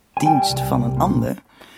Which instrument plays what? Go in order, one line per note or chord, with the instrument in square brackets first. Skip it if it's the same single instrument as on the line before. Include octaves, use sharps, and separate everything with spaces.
[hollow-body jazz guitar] G#5
G3 G5
C2
C2
A#2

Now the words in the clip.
dienst van een ander.